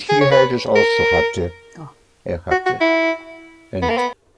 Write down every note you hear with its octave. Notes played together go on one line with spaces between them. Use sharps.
G#4
C#5
B4
A#4
F#4
F#4
E4
B3
A#3
B3